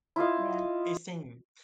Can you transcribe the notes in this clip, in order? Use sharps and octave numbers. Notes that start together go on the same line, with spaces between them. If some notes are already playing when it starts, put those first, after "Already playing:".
E4 F4 D#5 F5